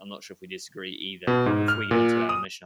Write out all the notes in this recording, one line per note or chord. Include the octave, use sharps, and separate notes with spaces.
B2
G#2
F6
A#2
D#6